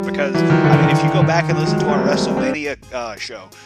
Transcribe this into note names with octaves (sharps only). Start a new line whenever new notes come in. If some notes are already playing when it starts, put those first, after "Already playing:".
Already playing: F3 G3
E3 F#3
D#3 F3
D3 E3
D#3
D#3
D#3
D#3 F3
F#3 G#3
F#3 G#3
G3 A3
A#3 C4
C4 D4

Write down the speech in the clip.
Because, I mean, if you go back and listen to our WrestleMania uh, show,